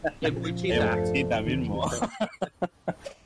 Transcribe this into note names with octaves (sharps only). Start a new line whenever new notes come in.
A#2 C#3 F3 C#4
E2 G2 A3 D4 A4
F2 C#3 E3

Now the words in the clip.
en en Wichita. Wichita mismo.